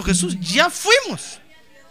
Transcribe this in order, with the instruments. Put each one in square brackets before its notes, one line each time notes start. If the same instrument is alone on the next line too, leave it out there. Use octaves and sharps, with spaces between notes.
[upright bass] F3 F#3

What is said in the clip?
Jesús. Ya fuimos.